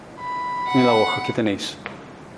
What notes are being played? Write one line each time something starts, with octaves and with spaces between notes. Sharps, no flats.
B5
F#5